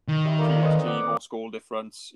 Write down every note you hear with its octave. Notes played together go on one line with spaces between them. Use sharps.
D#3
G3 E5 C6
A3 A#3
C4 B4 D#5
D5 F#5 D6